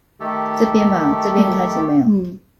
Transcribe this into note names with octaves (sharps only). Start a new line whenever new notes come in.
D#3 A3 G4 A4